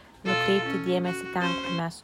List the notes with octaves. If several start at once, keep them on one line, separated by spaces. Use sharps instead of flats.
B2 F4 A4
C#4
F#4
C#4 C5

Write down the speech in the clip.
nukreipti dėmesį ten, kur mes